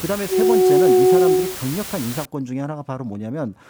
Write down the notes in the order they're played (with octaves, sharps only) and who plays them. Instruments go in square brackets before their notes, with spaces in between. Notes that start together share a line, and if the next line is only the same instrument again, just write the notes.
[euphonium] F#4